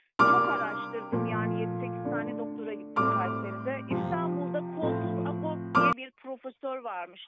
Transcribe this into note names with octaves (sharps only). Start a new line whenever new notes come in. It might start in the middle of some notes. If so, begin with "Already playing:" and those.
C3 G3 A#3 D4 D6 F6
A#2 F3 A3
D3 A3 D4
A2 G3 C4 D6 F6
C3 F3 C4
A2 F3 C4
F3 A#3 D4 D6 F6